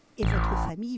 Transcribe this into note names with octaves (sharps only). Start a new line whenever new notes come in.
A1